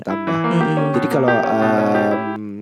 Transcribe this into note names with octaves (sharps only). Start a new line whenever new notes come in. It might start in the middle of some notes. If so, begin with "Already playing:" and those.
E4
E3
A#3
G4
C#4
B2
A#3
G4
C#4
B2
C#4
G4
E4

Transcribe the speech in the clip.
bertambah. Mm-mm. Jadi kalau em,